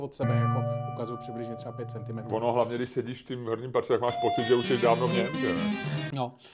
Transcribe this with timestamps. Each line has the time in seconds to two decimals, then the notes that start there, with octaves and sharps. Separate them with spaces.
0.23 A#2 C#3 D5 F#5 D6
4.10 F5
4.39 F#4
4.64 G3
4.82 E3
5.07 C5
5.34 C4
5.57 G#3
5.71 G4
5.84 D2
5.97 D#4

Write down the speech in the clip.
od sebe, jako ukazují přibližně třeba 5 cm. Ono hlavně, když sedíš v tím horním patře, tak máš pocit, že už jsi dávno v něm, hmm. že jako. No,